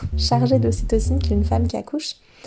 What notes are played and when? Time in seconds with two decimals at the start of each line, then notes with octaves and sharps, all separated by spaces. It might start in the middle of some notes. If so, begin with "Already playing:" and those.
0.12 D2
0.31 C3
0.52 A2
0.66 F#2
0.77 D#1
0.91 G1
1.05 E2
1.22 D#2
1.35 D#2
1.50 F2